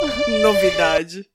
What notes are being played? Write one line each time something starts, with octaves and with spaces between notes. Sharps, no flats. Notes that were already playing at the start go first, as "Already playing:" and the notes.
Already playing: D5
D5